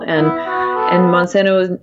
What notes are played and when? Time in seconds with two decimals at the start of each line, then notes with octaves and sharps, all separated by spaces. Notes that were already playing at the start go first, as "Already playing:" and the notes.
0.16 B3 E4
0.45 B3 F#4
0.75 A4